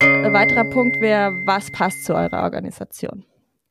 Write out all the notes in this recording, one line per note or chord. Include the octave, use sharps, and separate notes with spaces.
C#3 D5 D#5 C7